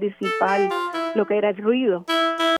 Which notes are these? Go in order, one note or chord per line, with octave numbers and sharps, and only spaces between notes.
A4
G4
F4
E4
E4
E4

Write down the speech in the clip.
disipar lo que era el ruido,